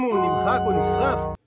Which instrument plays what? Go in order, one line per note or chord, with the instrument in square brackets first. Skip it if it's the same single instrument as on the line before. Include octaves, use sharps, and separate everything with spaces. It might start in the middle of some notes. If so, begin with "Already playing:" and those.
[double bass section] C2 F#2 [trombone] G#3 [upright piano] F#4 C6 [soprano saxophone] F#5
[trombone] D#3 [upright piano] G#4